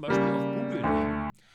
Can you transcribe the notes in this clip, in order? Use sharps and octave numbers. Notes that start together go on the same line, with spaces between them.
C#3 G3 A#3
D2 D3 A3